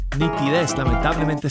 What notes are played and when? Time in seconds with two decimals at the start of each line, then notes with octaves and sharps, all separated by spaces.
0.21 E3 G#4 A#4
0.33 G#3 C#5 D#5
0.45 C#5 D#5
0.53 C4 E5 F#5
0.69 E3 G5
0.85 E3
0.93 F5 G5
1.01 G#3
1.18 D3